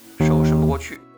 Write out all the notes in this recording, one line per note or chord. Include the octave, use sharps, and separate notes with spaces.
D#2